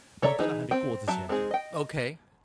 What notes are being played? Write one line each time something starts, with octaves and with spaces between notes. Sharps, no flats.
A4 C#5 D5 E5 A#5
E3 D#4 G#4
C4 G5
F#3 E5 G5 A5
G#3 C4 D#4 G#4
D#5 G5